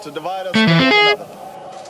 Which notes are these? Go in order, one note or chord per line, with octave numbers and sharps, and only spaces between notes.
A3
E3
C4
G#4